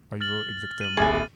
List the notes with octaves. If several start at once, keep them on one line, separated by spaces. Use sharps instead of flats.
F6 A6 F#7
D#7 F#7
D#1 C2 G#4 G#5 A6